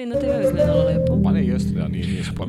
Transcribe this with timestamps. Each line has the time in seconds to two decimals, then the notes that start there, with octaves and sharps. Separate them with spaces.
0.13 D2 C#5
0.28 C#5
0.33 D2
0.43 C5
0.53 E1
0.58 D5
0.73 E1 C5
0.94 E1
1.13 G3